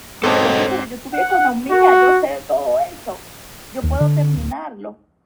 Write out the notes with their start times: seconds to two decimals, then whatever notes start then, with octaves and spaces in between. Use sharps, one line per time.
0.23 G#2 C4 A4 C#5 D#5 A5
1.14 F#5
1.70 F#4
3.83 D#2
4.00 D3
4.35 D1